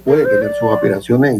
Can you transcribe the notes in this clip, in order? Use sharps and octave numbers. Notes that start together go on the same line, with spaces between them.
A#4
C5
D5